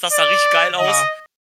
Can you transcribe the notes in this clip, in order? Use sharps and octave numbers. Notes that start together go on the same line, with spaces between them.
D5
D#5